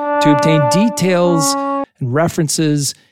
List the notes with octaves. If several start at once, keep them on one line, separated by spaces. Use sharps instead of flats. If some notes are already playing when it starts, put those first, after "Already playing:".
Already playing: D4
C#4